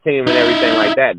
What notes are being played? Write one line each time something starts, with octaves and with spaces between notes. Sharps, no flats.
D#4 E4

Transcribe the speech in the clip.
team and everything like that.